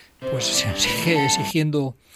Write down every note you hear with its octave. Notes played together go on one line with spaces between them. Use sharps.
C3 C5
G3 B3 E4
C3 D5
G3 D4
A2 B4
E3 A3 D4
D3 A4
G3 C4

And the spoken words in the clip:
pues sigue exigiendo